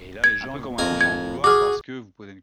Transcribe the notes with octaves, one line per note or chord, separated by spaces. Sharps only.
G#6
F2 A#4 G#5
G#6
F#4 G#4 D6 F6